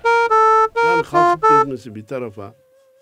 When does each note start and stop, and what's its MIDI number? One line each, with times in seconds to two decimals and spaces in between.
0.05 0.26 70
0.30 0.65 69
0.76 1.00 70
1.14 1.33 65
1.43 1.62 69